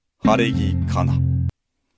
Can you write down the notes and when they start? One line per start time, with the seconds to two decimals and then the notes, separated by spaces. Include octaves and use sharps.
0.25 C3 A3 C4
0.53 F2
0.82 C3
1.10 F2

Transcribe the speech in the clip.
晴れ着かな。